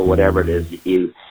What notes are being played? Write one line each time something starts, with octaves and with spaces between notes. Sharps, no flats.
E2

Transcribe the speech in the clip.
whatever it is, you